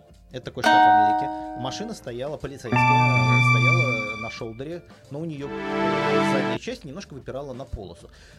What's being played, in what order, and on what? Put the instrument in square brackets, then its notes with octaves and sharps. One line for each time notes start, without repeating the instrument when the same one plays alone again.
[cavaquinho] D#4 F#5
[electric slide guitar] B2 A5 [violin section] D6
[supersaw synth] D3 G3 E4 A4